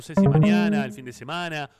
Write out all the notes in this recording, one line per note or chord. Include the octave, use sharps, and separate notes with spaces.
G3
C#3
D#3
G#3